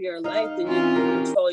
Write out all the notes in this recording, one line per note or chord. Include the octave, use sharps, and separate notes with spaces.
D#4 F5
E3 C4 C#4 F4
G4 A#4